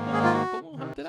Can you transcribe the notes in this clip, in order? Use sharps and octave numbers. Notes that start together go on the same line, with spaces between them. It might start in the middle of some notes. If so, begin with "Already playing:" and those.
Already playing: G#2 D#3 A#3
G#4
F4
F#4
C3 D#3